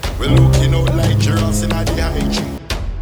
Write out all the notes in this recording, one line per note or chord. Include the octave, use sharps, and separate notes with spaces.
C2
G#2
C#2